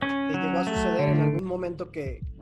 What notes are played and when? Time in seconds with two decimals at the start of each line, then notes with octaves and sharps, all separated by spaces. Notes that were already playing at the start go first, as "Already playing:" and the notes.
0.02 C#4
0.34 F#3
0.67 A3
0.99 D3